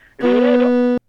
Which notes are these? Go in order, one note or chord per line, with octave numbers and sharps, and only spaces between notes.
B3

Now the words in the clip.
rero